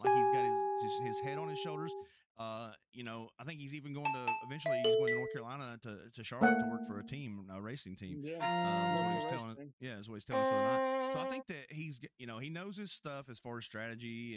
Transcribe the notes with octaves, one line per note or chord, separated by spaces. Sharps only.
G4 G#5
A5
A5
E5
A4
B6
A3 A#3 F#5
F3 F5 A#5
C4